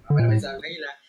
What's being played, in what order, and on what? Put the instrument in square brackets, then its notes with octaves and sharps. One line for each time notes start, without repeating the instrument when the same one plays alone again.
[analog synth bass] D3
A#2
A2